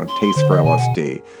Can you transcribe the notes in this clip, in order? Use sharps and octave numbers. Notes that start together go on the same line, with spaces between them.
C6
C6
D3 C5
D#5
B2 G#5
F#5